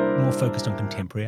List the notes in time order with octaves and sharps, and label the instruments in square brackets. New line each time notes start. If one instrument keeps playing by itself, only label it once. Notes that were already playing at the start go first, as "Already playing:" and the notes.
Already playing: [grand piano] C3 G3 A#3 D4 E4 A#4 C5